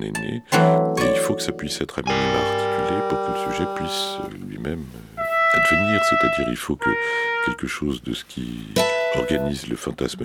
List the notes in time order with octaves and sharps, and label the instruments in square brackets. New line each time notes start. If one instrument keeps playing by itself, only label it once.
[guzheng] A5
E3 F#3 A3 C4
C#5 D5
[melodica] G3 [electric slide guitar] A#4 G#5
[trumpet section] E5
A#4
[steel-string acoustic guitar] B4 E5 A5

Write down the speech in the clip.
est né. Et il faut que ça puisse être à minima articulé pour que le sujet puisse lui-même euh, advenir. C'est-à-dire, il faut que quelque chose de ce qui organise le fantasme